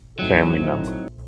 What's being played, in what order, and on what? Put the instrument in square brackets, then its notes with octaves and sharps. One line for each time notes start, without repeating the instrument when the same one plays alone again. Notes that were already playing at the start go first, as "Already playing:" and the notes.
[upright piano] A2 A3 C4 D#4 [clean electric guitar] F#3
[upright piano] A2 A3 C4 D#4